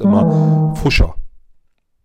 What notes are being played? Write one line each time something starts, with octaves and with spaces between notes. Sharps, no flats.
G3
G#3
A3
E3
D#3